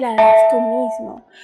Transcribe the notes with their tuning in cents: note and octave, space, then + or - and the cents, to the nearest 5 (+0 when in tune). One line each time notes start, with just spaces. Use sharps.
E5 -5 A5 +0